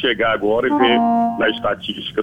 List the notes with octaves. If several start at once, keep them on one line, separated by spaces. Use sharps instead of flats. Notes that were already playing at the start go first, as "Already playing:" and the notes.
D4
C4
A#3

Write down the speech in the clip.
chegar agora e ver na estatística